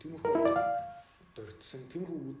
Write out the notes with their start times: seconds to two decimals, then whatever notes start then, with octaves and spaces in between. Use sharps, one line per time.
0.25 A#4
0.35 E4
0.45 D5
0.56 F5